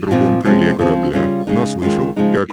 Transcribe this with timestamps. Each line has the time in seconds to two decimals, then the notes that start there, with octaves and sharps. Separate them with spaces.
0.11 A#2 F3 C4 D#4
0.45 C3 F3 G#3 C#4
0.79 C#3 F3 C4
1.13 C#3 G3 C#4 F4
1.47 C#3 G#3 D#4
1.82 D#2 D#3 G#3 C#4 F4
2.16 C#3 F3 G#3 D#4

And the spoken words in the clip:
другом крыле корабля, но слышал, как